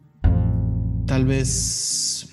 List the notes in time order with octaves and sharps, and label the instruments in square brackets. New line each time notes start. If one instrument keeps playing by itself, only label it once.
[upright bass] A1 F2